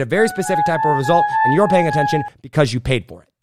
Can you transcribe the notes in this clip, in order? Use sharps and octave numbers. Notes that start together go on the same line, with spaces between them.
F#5
G#5
A5
G#5
A5
G#5
G#5